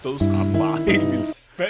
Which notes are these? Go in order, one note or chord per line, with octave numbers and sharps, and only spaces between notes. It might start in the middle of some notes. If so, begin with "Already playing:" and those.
G2 E4
D#3 E4
G2 D#4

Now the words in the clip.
dødsraten bare helt vildt.